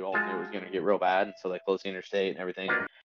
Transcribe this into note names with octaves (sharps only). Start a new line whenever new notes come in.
G#3 D#4 F4 F#4 G#5 A5
E5
A#3 D4 F4 F#4 B4 D#5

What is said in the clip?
all knew it was going to get real bad, and so they closed the interstate and everything.